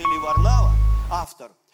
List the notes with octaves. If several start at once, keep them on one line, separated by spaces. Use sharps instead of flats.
C#6
G#1